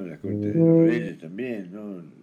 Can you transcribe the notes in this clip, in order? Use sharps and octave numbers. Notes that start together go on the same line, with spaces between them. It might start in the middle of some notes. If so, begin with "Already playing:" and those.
G#2
E3